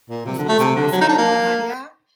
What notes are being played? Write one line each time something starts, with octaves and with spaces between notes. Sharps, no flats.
A#2
C3
D3
A3
C3
D3
F#3
D#4
D4
A#3